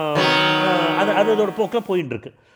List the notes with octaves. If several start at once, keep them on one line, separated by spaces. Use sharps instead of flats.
D#3 F#3 B3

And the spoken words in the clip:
அது அது அதோட போக்கில் போயின்னு இருக்கு